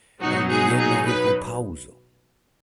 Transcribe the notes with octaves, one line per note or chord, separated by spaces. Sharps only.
B2 F#3 D#4 F#4
G#4
G#4
B4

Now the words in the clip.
on był jedną wielką pauzą.